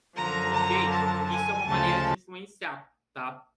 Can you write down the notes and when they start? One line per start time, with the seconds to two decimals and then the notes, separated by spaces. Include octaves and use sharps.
0.16 F#2 D3 F3 A#5
0.53 A#5
0.90 A5
1.28 G#5
1.65 D2 C#3 F3 G#3 A5